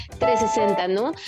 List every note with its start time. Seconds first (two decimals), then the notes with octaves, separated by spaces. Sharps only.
0.22 E5 A5
0.59 D5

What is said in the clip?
360, ¿no?